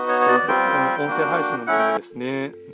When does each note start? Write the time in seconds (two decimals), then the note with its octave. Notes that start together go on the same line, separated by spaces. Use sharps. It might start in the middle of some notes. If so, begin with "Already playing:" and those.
Already playing: B3 D#4 F#4
0.08 C#5
0.21 C#5
0.28 D5
0.48 G3 C4 F4 G5
1.07 A#3 D4 F#4
1.67 A3 C#4 E4 F#5
1.79 G5